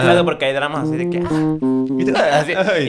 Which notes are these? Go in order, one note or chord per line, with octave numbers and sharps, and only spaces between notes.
F3
C#3
D#3
F3
F3
D#3
C3
C#3
C3